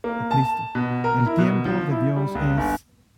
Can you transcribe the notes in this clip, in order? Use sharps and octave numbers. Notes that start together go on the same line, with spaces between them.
A#3
A5
B2
A#4
E4
B2
F3
E4
G3
C#2
G1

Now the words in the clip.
a Cristo. El tiempo de Dios es